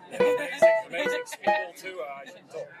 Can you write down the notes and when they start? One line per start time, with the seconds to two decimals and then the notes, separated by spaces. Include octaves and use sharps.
0.20 B4
0.62 E5 A5
1.06 B4
1.47 D#5 G#5